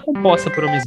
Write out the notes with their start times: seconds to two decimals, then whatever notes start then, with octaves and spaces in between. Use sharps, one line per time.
0.15 G3
0.29 C5
0.54 B6
0.68 G5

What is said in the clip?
composta por homens